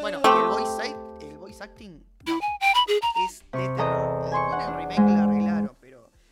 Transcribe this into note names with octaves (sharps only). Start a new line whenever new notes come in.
A3 C4 G4
E4
G#5
G5
B5
G#4
A#5
A#5
C3 C#6
E2 A4 D#5 A#5 D#6
G#5 C6 C#6
F#5
D4
G#2 G#3